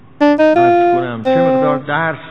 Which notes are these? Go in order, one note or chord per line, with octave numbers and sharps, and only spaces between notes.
D4
D#4
F4
C4